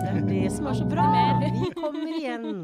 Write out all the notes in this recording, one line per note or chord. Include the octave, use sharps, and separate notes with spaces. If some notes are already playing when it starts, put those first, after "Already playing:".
Already playing: A1 F#5
G2 D3
C#2
B2 F#3
B1 A5
A5
B2 F#3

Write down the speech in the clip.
Det er det som er så bra. Vi kommer igjen.